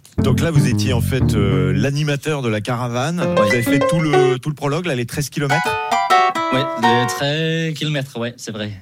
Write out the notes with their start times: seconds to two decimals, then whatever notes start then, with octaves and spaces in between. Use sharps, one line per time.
0.18 F#2 C3 A3
0.56 D3 F3 G3
0.72 G#2
0.89 F#1
1.20 D#2 A#2 D3
1.52 C#3
3.22 F3
3.37 C5
3.50 B6
3.66 C#4
3.81 C5
3.99 C7
4.13 F#4
5.50 F#5 G#5 B5
5.65 A4 D#5 F#5
5.91 F5 G5 B5 D6
6.10 F#4 G4 C#5 E5
6.35 E4 D5 E5
6.83 F#4 A#4 C5 A#5